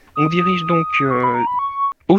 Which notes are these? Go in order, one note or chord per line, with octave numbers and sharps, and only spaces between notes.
D#6
C#6
B5
A#5
B5
C#6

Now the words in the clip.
On dirige donc euh, au